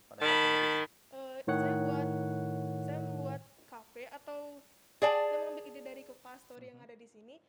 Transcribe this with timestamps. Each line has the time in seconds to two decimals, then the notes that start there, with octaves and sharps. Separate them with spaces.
0.22 D#3 A5 B5
1.47 A2 D#3 C#5 F#5 F#6
5.02 G#4 D5 A5